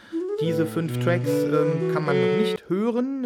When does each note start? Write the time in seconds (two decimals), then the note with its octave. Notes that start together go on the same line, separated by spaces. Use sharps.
0.12 E4
0.20 F#4
0.29 G#4
0.37 A4
0.44 A2 B4
0.86 B2
1.25 D3 B4
1.53 B4
1.65 E3
1.80 F#4
2.06 F#3 A4 B4